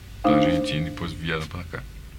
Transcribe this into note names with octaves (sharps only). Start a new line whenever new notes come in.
A3 D4 D#4 C5 F5 G5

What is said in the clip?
para Argentina e depois vieram para cá.